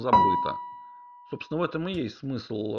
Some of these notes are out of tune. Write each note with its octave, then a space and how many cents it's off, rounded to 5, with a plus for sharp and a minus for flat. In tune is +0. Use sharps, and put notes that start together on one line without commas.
B5 -25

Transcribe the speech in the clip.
забыто. Собственно, в этом и есть смысл